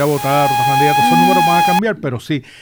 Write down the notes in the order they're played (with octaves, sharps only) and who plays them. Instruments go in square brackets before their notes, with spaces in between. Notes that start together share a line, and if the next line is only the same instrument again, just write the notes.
[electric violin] G#5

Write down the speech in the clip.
a votar, otros candidatos, esos números van a cambiar, pero sí,